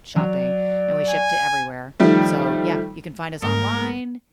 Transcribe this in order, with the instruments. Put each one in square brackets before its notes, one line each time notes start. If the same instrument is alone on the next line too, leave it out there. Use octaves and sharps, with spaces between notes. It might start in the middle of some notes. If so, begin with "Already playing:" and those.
[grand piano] F#3 [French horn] D5
[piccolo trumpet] G#5
[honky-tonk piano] D#3 F3 G3 A3
[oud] G#2 [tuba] A#3 [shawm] A#4